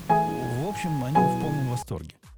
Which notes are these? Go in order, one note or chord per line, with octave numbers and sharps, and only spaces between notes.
E3 A3 E4 G#4 G#5
B2 F#3 B3 E4 G#4 G#5